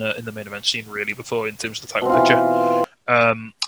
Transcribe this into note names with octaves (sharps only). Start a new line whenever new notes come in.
B2 E3 C4 F4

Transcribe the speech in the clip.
a in the main event scene really before in terms of the title picture. Um,